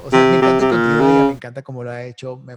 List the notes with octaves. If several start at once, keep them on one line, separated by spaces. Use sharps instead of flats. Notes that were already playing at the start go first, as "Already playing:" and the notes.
C3
C3
C3
A#2
C#3